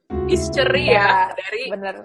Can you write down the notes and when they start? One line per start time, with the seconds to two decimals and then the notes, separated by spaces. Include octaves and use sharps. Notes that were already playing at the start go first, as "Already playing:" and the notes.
0.10 C#2 F#4
0.32 C#2 E4
0.53 B2 F#4
0.74 B1 G#5